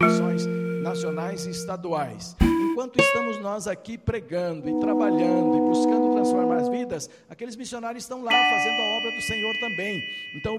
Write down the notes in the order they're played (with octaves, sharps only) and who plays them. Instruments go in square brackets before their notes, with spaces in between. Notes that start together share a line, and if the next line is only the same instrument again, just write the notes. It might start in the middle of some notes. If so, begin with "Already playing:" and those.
[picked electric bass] F3 [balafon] A3 F4 [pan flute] A#4
[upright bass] D4 [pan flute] E4
[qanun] C#5
[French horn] B3 [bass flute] D#4
[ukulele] D4 D5 F#5 [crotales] B6 D#7 F#7